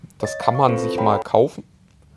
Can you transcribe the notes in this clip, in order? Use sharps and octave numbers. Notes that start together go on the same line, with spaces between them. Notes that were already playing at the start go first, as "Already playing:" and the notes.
C#5 D#5 A6
F5
C#6
C4 E4 F4 A4 B4 C5
A4
C#5 F5 G5 A#5 B5